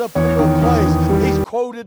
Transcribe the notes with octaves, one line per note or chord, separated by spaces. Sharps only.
E2 C#5
D#3
E2
D#3
G3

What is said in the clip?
up into a place, he's quoted